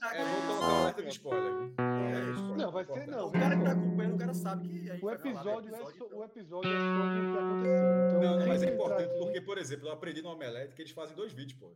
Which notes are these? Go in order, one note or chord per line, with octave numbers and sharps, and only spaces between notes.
E3 C#4
E2 F4 C6
F#4
B2
G3
F3 F#3 G#3 D4
F#3
C5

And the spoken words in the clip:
É, vou colocar o alerta de spoiler. É, spoiler. Não, vai ser não. O cara que tá acompanhando, o, cara sabe que a gente o episódio, episódio, é so, então... o episódio é sobre o que aconteceu. Então, não, mas é importante aqui... porque, por exemplo, eu aprendi no Omelete que eles fazem dois vídeos, pô.